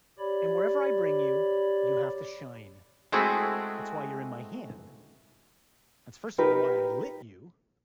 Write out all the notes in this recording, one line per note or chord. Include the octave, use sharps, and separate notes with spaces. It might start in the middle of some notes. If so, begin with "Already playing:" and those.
G4 C#5 D5 B5
G#3 A3 C4 E4 F#4 G#4
D#4 G4 A#4 B4